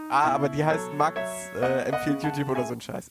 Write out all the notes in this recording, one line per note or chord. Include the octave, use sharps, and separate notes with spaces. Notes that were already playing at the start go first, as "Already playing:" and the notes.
Already playing: D#4
B2 E4
F#3 A4 C#5
F#3 C#5 E5
B3 D#5 F#5
D#5 F#5
C#3
F#5 A5
G#3 E5 G#5